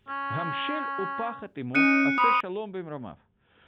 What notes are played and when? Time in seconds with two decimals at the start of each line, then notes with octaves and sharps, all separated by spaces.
0.08 C#4
1.75 C#4 D#4 F#6 C#7 D#7
2.18 C4 B5 D#6